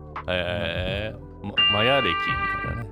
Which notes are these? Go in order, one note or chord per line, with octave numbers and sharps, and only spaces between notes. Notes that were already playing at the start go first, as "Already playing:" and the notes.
G4 F7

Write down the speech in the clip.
えー、まマヤ暦みたいなね。